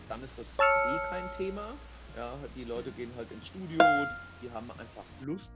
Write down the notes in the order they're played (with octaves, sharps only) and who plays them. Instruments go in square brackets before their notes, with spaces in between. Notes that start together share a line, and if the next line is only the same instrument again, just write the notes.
[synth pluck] C#5 A5 E6 F6 C#7
[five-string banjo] F5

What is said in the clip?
dann ist das eh kein Thema. Ja, die Leute gehen halt ins Studio, die, die haben einfach Lust